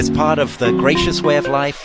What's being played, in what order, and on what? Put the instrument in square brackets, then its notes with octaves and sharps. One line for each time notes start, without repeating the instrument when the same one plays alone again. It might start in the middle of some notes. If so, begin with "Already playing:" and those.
Already playing: [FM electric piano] F#2 D#3 A#3 C#4 F#4
[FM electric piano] D#3 F#3 C4 [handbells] F#4
[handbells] F4
F4
C5